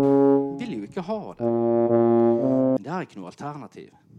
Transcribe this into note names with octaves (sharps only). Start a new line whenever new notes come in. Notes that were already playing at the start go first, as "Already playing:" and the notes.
Already playing: C#3
A#2
A#2
C3